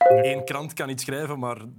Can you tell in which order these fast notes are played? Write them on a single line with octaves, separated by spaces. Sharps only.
F5 C5 G4